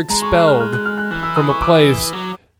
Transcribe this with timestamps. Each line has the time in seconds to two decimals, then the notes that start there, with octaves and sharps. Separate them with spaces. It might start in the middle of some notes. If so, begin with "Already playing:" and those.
Already playing: A5
0.10 G#3 A#5
0.22 C#6
0.34 F#6
0.47 F6
0.60 F6
0.73 F#6
0.85 F6
0.97 F#6
1.11 E3 F#6
1.23 E6
1.36 D#6
1.49 C#6
1.62 D6
2.13 F#3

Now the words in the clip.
expelled from a place